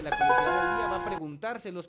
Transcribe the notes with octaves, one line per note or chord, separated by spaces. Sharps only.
G#5
F#5
B4
G#5
F4